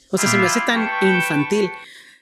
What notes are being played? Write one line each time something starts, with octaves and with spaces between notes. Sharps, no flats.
D4 E4 F4 G4
B4 G5 A5 C#6